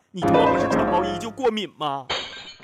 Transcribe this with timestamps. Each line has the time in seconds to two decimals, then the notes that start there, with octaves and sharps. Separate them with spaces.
0.22 A1 G#2 F3 F4
0.34 B4
0.46 C5
0.58 C#5
0.70 A#1 G#2 F3 C5
0.87 C#5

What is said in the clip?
你他妈不是穿毛衣就过敏吗？